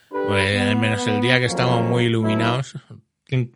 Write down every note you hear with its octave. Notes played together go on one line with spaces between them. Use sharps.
D4 G4 A4 B4
B3
F2 F3 F#3 A#3 C#4
D2 B2 F#3 E4